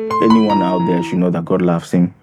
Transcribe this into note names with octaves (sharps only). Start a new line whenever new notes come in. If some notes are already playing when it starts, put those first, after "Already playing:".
Already playing: A3
C6
E3
B5
E3 A#5
E3